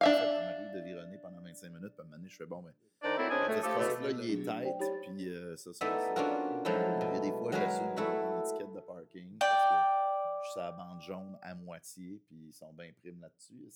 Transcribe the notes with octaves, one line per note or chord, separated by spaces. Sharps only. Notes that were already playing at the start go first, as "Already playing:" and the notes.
D4 E5 F5
D#3 D4 D#4 C5 D5
F#3 A3 C4 E4
C#2 C#4 D4 C5 D#5 G#5
A3
F3 G4 A4
B2 D3 A3
F#3 A3 D4 G#4
C5 D5 G5
D#4 G4 C#5 B5 A6
A3 B3 D#4 E4 D5 E5
A#3 C#4 D4 F4 F#4 A#4
F3 F#3 G#3 A3 D#4 E4
B2
F#3 G#3 F#4 G#4 A#4 B4
A3 E4 F#4 B5
D5 G5